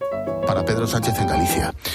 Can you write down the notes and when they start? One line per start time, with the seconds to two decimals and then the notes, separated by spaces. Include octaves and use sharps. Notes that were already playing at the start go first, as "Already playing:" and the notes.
0.01 C#5
0.11 G1 E5
0.27 E3 C#5
0.43 E1 C#5
0.57 E3
0.73 G1
0.88 F3
1.03 A#1 G5
1.18 G3 G5
1.34 F1 G5
1.49 E3